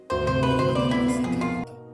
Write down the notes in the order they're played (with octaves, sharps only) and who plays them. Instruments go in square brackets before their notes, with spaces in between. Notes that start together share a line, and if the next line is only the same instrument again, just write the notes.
[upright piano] D2 [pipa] C5
[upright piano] C3 [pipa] C5
[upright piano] D2 [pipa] B4
[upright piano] D2 [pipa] C5
[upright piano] B3 [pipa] D5
[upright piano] B3 [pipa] E4
[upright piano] B3 [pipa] F4
[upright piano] F2 [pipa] G#4
[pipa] F4